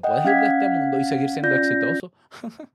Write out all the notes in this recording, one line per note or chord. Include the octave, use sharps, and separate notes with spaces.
D#5 F#5 G5
C#4 F5 F#5 G#6 B6
C#4 F4 D5 G6 A#6